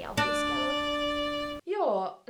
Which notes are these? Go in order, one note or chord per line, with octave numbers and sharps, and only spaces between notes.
D4 D5